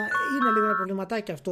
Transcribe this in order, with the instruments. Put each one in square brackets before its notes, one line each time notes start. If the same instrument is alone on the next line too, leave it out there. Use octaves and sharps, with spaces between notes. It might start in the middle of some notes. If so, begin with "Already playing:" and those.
Already playing: [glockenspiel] A6
C#6 F#6
C#6 E6 G6
F6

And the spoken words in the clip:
είναι λίγο ένα προβληματάκι αυτό.